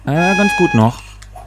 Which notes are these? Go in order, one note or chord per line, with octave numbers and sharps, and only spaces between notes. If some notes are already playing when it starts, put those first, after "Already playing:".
G#5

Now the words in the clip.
Äh, ganz gut noch.